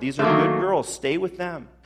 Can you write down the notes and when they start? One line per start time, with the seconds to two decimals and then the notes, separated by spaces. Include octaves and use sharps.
0.19 A3
0.22 D3
0.24 A#3
0.27 F#3
0.29 D#3